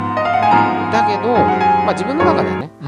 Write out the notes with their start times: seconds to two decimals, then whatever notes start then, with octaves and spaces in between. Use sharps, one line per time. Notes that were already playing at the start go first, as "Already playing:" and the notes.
Already playing: G#2 F3 B3
0.17 D#5
0.25 F5
0.33 F#5
0.42 G#5
0.51 G#2 F3 B3 A#5
0.93 G#5
1.35 F#2 D#3 G#3 G#5
1.48 F#5
1.61 G#5
2.20 F#2 D#3 G#3 C#5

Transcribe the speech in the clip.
うん。だけど、まあ、自分の中ではねうん。